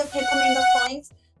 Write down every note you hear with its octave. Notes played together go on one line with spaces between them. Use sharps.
F#5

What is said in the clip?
as recomendações